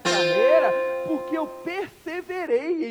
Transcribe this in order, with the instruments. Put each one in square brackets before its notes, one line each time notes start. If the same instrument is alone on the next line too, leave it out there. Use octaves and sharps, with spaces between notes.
[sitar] C4 F4 C5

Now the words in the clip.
carreira porque eu perseverei